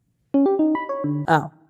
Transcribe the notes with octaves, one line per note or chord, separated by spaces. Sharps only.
C#4
G4
D#4
B5
C#5
D3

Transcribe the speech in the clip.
อ้าว